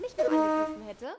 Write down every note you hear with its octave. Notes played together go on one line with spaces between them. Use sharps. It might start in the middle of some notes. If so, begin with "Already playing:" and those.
D#5
B4
D#4